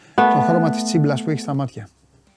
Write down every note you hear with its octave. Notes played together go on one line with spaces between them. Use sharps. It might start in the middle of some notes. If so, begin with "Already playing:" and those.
A3 B3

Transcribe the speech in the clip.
το χρώμα της τσίμπλας που έχει στα μάτια.